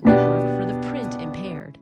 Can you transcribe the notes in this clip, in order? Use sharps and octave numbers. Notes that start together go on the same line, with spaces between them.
B2 B3 D4 G4